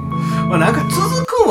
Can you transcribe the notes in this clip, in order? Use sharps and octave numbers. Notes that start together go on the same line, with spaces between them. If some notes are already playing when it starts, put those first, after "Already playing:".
Already playing: F2 C#3 E3 A3 C#6
E3 C#6
A3
C#6
C#3
C#6
F2
C#6
E3 C6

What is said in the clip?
まあなん。か続くん。